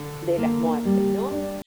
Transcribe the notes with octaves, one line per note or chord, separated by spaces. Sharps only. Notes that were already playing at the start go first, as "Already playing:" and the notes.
Already playing: D3
A#3
G3
D4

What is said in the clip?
de las muertes, ¿no?